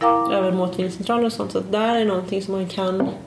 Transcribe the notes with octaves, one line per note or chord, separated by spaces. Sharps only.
E4 A#4 F5 G5 A#5 D6